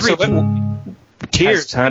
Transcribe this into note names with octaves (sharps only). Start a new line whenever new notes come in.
G#2 C#3 G#3